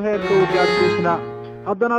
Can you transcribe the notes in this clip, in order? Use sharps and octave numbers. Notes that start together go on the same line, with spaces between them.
F#3
F3 F#4
D#3
F3
F#3 G#4
F#3
F3
G#2
A#2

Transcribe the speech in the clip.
heerka uu gaadhsiisnaa haddana